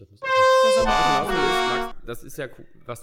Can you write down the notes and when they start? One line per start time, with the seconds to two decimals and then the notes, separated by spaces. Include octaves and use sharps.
0.24 C5
0.85 G#3 F#5 A5 D6
1.27 A#3 F#4